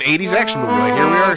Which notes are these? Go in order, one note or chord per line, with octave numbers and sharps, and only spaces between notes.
A3
B3
G3